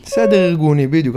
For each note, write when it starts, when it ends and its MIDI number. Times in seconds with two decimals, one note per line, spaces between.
0.12 0.46 73